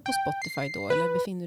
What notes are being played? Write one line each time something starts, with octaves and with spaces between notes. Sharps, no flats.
G5
C7
B4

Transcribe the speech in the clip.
på Spotify då eller befinner